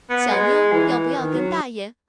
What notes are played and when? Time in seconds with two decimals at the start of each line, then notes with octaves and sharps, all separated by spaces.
0.10 B3
0.31 G#3
0.72 E3
1.13 D#3
1.34 F#3